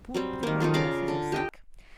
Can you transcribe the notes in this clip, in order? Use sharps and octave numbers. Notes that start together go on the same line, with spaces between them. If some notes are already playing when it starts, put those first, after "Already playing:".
F#3 G3 C4
D#3 A#3
D#3 D#4 F4 A4
C#3 D5 F5 A#5
D3
G4 D#5 G5